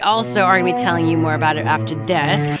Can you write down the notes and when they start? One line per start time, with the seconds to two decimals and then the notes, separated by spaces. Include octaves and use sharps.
0.12 B2
0.51 B3
0.86 A#2
1.51 A2
2.14 D3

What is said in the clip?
also are going to be telling you more about it after this.